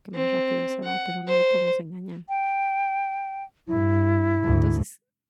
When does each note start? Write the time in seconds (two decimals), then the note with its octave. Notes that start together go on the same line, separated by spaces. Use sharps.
0.15 C4
0.84 F#5
1.27 C5
2.29 G5
3.68 G2 E4
4.41 D2 G#2